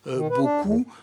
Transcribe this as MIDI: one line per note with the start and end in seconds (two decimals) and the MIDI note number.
0.14 0.27 51
0.30 0.40 71
0.42 0.61 62
0.61 0.75 40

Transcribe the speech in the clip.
beaucoup